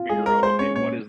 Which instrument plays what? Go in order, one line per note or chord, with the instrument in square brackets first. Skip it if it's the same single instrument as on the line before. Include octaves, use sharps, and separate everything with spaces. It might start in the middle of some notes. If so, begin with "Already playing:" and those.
Already playing: [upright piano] F4
[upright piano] G#3 [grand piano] G#4
[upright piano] G#3 [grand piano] A#4
[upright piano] G#3 [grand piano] C5
[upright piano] C#4 [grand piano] C#5
[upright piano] A#2 [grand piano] C#5